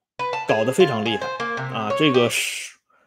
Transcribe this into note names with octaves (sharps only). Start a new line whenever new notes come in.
B4
A5
G#4
F4
G#4
C5
A#3
C3
C#5
G4